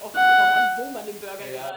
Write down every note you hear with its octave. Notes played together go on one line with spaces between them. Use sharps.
F#5